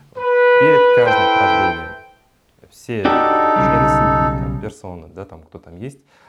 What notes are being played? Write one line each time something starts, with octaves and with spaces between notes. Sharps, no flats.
B4
E4 A4 B4 C5 G5
D4 D#4 F#4 G4 A4
B1 C#3 G3